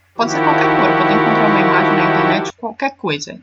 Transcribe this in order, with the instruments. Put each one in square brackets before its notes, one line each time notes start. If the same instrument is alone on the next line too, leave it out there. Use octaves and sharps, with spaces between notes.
[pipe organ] D#3 F3 E4 F#4 G4